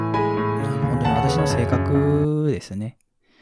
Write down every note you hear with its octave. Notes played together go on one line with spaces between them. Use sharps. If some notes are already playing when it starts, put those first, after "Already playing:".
Already playing: A2 E3 G#5
G#3 G#5 B5
A2
C#3
D#2
D#2 F#5 A5
F#5 A5
C#3 B4
C#5
F#2
F#2
F#2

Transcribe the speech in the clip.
なんか本当に私の性格ですね。